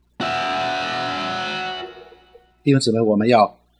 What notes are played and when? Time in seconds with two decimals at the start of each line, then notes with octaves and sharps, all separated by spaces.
0.21 F#4 E5